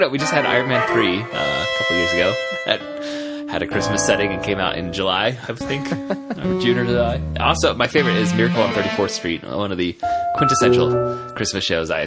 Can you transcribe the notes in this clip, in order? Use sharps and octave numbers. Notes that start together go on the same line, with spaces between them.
C4 D4 D#5 G5
B2 G3 B5
G4 A4 D#5 E5
F3 F4 C#6
C5 E5
D4
A1 C4 C#4 D5 G#6
C#4
F#3
D#2
F3
A#3 D5
A4 E5
F5
E6
B2
D5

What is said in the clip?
know. We just had Iron Man 3 uh, a couple years ago that had a Christmas setting and came out in July, I think, or June or July. Also, my favorite is Miracle on 34th Street, one of the quintessential Christmas shows. I